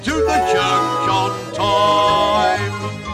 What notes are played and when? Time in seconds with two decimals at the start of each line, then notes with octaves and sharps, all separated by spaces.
0.09 A4 C#5
0.25 F#4 F#5 A5
0.41 A4 C#5 G#5 B5
0.57 C#4 B5 D#6
0.73 E4 B4
0.89 C#4
1.05 E4 B4
1.21 E4
1.37 B4
1.46 C#5
1.53 E4 D#5
1.69 B4 D#5
1.85 D#4
2.01 F#4 C#5
2.17 D#4 C#5 E5
2.33 F#4 C#5 D#5 F#5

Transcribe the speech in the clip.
to the church on time.